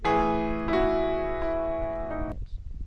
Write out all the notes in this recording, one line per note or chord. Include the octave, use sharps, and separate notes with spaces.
A2 E3 G#4
E4
F#4
E4
D#4